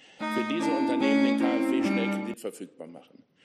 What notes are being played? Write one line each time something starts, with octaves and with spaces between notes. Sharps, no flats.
A3 D#4
C#4 D4 E4
A3 C#4
C4 C#4 E4
G3 D#4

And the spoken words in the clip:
für diese Unternehmen den KfW-Schnellkredit verfügbar machen.